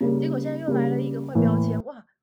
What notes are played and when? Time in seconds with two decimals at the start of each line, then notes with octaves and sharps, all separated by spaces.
0.01 C#3 G3 A#3
0.68 C#3 G3 A#3
1.35 A2 E3 A#3